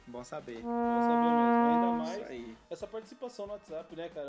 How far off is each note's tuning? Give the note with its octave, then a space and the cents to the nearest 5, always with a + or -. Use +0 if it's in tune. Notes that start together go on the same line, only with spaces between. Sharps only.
A#3 +20